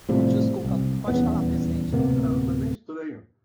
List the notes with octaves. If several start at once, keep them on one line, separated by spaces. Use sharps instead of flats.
A2 C3 F3 G3
C2
D#1 E2 B3 C#4
D1 C3 A#3 B3